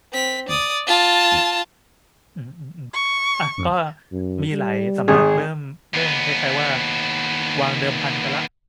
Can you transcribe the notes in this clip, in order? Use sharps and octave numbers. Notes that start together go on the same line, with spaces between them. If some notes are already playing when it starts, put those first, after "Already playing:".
C4 B6
D5 D#6
F4 A5
C#6
F#2
G3
G#1 G#4
D#2 B3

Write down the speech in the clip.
อืมเนี่ยอืมอืมอืมอะอืมก็มีหลายสำนักเริ่มเริ่มคล้าย ๆว่าวางเดิมพันกันละ